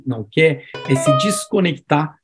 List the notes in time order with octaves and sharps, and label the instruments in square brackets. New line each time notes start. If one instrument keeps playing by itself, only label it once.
[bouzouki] B4
B4
E4
D#5